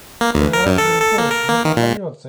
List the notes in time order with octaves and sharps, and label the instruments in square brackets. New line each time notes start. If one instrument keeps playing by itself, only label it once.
[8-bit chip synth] A#3
D2
A#4
F#2
A4
A4
A#3
A#4
A#3
D#3
A#2